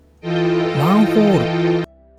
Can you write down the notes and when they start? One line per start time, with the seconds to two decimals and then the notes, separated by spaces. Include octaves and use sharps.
0.21 E3 F4 A4 D#5 G5